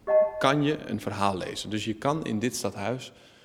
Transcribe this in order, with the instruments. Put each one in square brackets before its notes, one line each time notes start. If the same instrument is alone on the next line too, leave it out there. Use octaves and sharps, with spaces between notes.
[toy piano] G4 D#5 F#5 A5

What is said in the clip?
kan je een verhaal lezen. Dus je kan in dit stadhuis